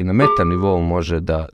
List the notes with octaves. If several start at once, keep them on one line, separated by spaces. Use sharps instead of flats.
G#4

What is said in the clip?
i na meta nivou može da,